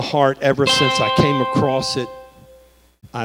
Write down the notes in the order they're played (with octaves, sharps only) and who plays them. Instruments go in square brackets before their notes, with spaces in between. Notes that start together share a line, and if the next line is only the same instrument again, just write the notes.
[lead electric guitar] C5 G5